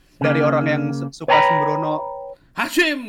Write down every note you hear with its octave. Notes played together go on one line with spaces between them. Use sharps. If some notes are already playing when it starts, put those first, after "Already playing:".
C#3 A#3
B4 C#5 G5 G#5 A#5 B5